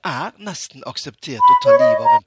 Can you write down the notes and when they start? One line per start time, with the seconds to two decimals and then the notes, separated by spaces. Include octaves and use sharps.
1.41 B5
1.66 C#5
1.79 D#5
2.05 A#5